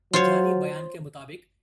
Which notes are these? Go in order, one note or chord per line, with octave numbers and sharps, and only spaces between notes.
F#3 F4 C5 C#5